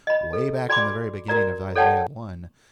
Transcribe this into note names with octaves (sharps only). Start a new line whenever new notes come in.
D#5 B5
A4
F#4 D5 G#5 B5 C6 D6
F#4 A#4 D5 A#5
A4 C#5 D5 F#5 G5 A5